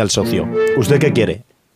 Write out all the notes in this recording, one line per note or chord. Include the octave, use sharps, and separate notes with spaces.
A#2 F3 A#4
A4
C#3 E3 G3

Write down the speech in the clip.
al socio, ¿usted qué quiere?